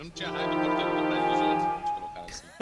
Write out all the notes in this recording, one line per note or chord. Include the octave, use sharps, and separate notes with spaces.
D#3 F3 E4 G4
G#5